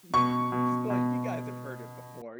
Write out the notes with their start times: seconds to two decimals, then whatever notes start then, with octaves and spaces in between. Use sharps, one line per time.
0.14 B2 C#6
0.52 B2
0.90 B2